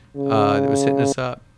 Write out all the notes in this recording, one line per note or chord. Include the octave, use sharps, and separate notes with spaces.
C#3